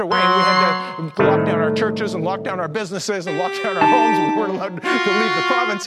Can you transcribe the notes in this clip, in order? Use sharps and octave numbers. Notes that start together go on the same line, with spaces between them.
F#3 C6
C2 A2 D#3 A3
G4
D#4 A5
F#3
F4 F#4